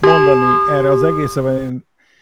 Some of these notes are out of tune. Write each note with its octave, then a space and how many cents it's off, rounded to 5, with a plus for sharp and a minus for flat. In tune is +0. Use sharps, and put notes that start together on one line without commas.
G4 +0 C6 +0 D#6 -35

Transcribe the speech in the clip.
mondani erre az egészben, én